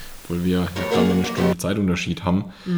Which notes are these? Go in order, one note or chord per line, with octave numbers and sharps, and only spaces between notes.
A2 C3 A#4 C#5 A#5
A#3 D4 D#4 F#4 G#4 A#4
F#5
A#3
F2 C#3 F3 G3 A3 G4